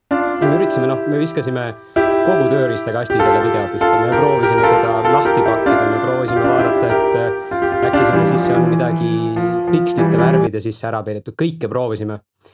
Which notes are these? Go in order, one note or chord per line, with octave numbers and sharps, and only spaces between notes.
D4 F4
E4 G4
E4 G4
G4
F4 A4
F4 A4
G4 A#4
G4 A#4
A#4
F4 A4
F4 A4
G4 A#4
E4 G4
D4 F4
F4
G4
D4 F4
E4 G4
G4 A#4
F4
G4
F4
G4
D4 F4
E3 G3
F3
F3
E3
F3
F3
E3 G3
E3 G3